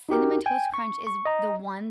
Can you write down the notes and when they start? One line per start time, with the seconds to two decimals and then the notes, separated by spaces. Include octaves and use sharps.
0.09 D#4 F#4 G4 A#4
0.46 G5 G#5
0.74 C#6
1.07 C#6
1.25 D#5 A#5